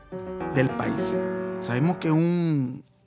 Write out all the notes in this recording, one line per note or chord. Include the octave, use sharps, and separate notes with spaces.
F#3
F#3
E2
E2
A#3
A2
F#3
F#3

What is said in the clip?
del país. Sabemos que es un